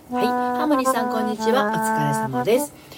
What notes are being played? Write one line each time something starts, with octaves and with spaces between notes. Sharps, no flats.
B3
D4
C4
C4
B3
A3
G#3
A3
B3
D4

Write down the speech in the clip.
はい。ハーモニーさんこんにちは。お疲れ様です。